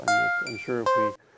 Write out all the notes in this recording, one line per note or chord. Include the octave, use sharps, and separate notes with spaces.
F5
D7
C5